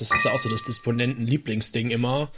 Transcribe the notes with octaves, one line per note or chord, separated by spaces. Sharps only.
D6 A#6 B6 D#7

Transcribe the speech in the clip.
Das ist ja auch so das Disponenten-Lieblingsding immer.